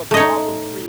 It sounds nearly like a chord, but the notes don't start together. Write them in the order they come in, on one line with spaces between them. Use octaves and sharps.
A3 D#5 C#5 D#4